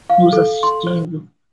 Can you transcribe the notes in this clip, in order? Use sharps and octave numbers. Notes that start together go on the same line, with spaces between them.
F5
A4
C6
C5